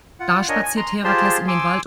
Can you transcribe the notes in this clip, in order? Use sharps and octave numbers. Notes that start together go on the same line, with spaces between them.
F4 F#5
D4 A#4 C#5 D#5 G#5
G#5
A#5 C6
F4 G4 G#4 C5 A5 C6
G#5 C6 D6 E6